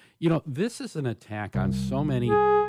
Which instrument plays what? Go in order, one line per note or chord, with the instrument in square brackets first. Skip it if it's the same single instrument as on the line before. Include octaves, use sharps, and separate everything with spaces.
[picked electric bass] C2
[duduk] G#4